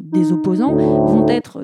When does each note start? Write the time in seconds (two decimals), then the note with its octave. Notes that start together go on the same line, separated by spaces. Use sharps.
0.12 D#4
0.67 D2 A2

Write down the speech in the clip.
des opposants vont être